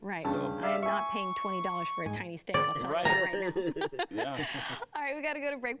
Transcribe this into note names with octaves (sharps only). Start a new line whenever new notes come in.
G2 C#3 A5
D5 E5 F5
E5 G#5 C#6
G#2 G#5
D5
A#5